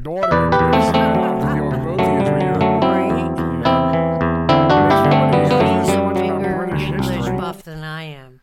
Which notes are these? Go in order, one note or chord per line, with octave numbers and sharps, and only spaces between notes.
E5
E2 B4 D5
G4 B4
E2
A3 C4
E2
A3 C4
F#3
D2
C3
F#2 F#3 A3
G3
D3
F#3
F#2
F#3 A3
F#3 C4 E4
E2
E2
E2 C4 E4
E3
E2
D3 C4 E4
D4 F#4
G2
E4 G4
D3
A3 C4
F#2 G3 B3
B3
F#2 F#3 A3
F#2 G3
F#3
F#3
D2
C2
F#3